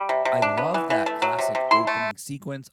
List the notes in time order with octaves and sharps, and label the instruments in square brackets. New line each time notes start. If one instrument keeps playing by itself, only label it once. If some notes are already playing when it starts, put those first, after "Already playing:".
Already playing: [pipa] G3
C3
C3
D4
B3
E3
E3
A3
F#3
C3
C3
E4 C6
A3